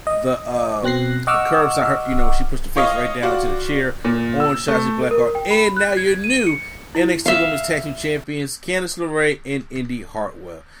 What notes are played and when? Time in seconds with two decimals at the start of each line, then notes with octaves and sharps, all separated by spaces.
0.07 D#5
0.83 B2 C4 F#6 A#6 C7
1.27 D#5 F#5 C#6 D6 E6 F6
2.76 F4 C#5 D#5 F5
3.23 F4 F#4 D5
4.05 A#2
4.40 E6
4.68 A3
5.11 A#4
5.35 G5
5.51 B5
5.77 F#6
5.97 G#6
6.24 D#7
6.47 C#7
6.95 E4
7.26 E5 F5